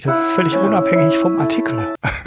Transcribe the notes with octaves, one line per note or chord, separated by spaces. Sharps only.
E4 F#5
C#4
E4
A3
A5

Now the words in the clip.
Das ist völlig ja. unabhängig vom Artikel.